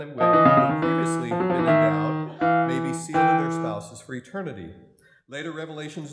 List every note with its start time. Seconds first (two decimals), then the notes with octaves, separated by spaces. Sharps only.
0.21 F3 D#5
0.33 E3
0.45 C#3
0.57 C#3
0.69 D#3
0.82 E3
1.31 F3
1.40 F#3
1.50 F3
1.59 E3
1.67 D#3 E5
2.41 E3 F5
3.14 E3 G5